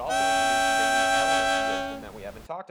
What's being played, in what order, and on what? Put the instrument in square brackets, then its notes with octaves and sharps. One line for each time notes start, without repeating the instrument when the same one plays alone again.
[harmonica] C#4 E5 G5